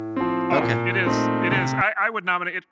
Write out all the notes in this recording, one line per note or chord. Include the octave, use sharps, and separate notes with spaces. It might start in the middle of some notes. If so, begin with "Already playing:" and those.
Already playing: A2
F3 C4
A#2
A3 C4 D#4
C3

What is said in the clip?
Oh, Okay. It is. It is. I, I would nominate it.